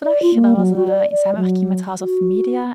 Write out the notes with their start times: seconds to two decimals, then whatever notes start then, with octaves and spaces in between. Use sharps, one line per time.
0.04 D5
0.23 F4
0.34 A#3
0.57 F#3
0.76 F#4
0.88 D5
1.11 D5
1.37 F#3
2.00 F#4